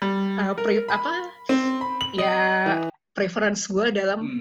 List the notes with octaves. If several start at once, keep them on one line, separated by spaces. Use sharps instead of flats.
G3
A#4
B5
C4
B5
F#7
D#5
E3